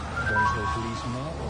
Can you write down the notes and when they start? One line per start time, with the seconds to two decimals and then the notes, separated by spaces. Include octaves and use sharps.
0.16 F6
0.26 G6
0.36 B5
0.45 C#6